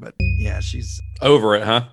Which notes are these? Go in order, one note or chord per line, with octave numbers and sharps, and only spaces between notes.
C2 F#2 D#7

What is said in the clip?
But yeah, she's Over it, huh?